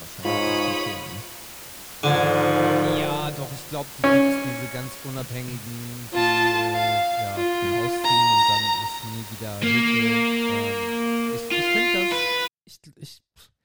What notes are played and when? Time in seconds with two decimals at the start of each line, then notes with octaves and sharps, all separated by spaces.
0.24 G#2 F4 C#5 B5 D#6
2.03 G#2 D3 D#3 F3
4.04 C#4
6.13 F4 A5
6.73 F5
7.37 F4
8.04 A#5
9.63 A#3
11.52 F4
12.12 B4